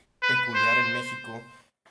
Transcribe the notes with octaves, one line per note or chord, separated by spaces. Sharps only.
B4
C5